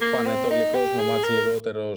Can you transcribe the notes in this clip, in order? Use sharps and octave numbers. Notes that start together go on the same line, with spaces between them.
A#3
C4
D#4
G4
G#4
A#4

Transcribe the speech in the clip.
Πανετολικός με μάτς λιγότερο